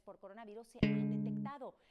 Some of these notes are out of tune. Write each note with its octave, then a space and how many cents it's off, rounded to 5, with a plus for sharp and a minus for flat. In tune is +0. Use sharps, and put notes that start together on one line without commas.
D3 -40 G#3 +0